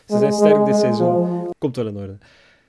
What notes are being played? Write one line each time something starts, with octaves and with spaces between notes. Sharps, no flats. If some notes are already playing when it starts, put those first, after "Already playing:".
G#3
G#3
G#3
F3